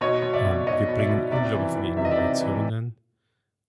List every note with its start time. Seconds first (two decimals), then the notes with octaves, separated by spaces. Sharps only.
0.01 B2 C#5 D#5
0.22 B2
0.33 D5 E5
0.45 B2
0.67 B2 C#5 D#5
0.89 B2
0.99 D5 E5
1.09 B2
1.31 C3 D5 E5
1.54 E3
1.75 E3
1.97 C3 E5
2.05 D#5
2.11 D5 E5
2.18 C3
2.41 E3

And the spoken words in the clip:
Ähm, wir bringen unglaublich viele Innovationen.